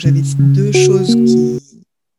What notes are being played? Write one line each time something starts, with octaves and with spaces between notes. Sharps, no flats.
C#3
C#3
F#4
A#3